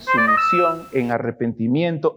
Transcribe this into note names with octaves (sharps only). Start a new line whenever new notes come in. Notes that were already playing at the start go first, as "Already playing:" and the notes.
C5
D5
D#5
E6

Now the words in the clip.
sumisión, en arrepentimiento,